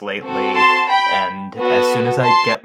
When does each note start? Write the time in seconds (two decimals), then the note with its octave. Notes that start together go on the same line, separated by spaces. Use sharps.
0.22 C4 F#4 A4
0.56 A5 C6
0.90 G5 B5
1.57 B3 F#4 A4
2.24 A5 C6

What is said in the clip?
lately and as soon as I get